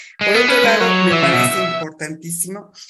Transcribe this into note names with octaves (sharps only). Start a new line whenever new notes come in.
G#3
B3
C#4 B4
G#3
F#3 C#5
E3 E5
C#3
B2